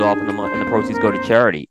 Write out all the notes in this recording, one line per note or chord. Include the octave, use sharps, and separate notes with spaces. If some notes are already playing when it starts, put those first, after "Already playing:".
Already playing: D4 D#4 G4 G#4
D4 C5
C4
A#3
C4
A#4
C5